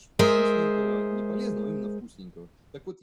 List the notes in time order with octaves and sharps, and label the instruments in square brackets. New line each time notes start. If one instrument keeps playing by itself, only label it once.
[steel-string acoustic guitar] G#3 G#4 A#4 C5 E5